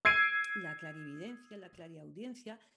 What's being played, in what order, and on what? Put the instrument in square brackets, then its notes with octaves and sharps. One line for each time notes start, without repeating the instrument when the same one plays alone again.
[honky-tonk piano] E6 G#6 C7 D7 D#7